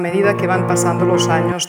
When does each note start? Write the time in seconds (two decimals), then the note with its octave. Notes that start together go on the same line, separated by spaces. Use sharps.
0.09 F3
0.23 A#2 C#6
0.39 F3
0.54 A#2
0.69 F3
0.84 A#2
0.99 F3
1.14 A#2 C6
1.30 F3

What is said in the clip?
medida que van pasando los años,